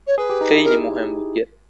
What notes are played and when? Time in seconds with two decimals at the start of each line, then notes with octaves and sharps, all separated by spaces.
0.07 C#5
0.18 G#4 B4
0.30 G4
0.41 D#4
0.52 E4
0.64 A#4